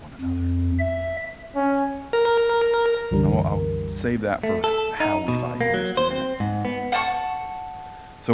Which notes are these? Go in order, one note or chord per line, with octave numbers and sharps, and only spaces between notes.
F2
E5
C#4
A#4
C2 F#2 D3 E3 G3 A#4
A3
A4
D#4
B2
A#3
F#3
C5
C4
G#2
B3
F#5 A5 C#6